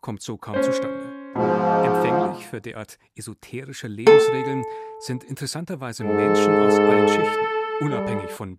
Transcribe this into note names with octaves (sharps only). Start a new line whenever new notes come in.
C#4 C5
G#2 B2 F3
A4
G#2 A4
G3